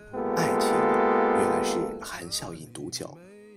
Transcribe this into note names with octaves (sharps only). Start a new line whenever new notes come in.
G#3 A#3 B3 F4 G4 A4